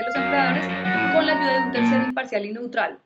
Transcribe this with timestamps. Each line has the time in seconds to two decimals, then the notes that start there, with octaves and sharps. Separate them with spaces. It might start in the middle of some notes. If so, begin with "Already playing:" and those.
Already playing: F5
0.16 F#2
0.38 F2
0.54 F#2
0.69 F#2
0.84 F#2 F#5
0.93 A2
1.03 F#2
1.30 A#5
1.76 A#2 A5